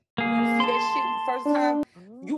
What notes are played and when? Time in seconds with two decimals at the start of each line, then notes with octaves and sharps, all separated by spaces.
0.18 A#3 G#4
0.60 A5 C6
1.46 D4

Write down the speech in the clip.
You want to see that shit first time you mm-hmm.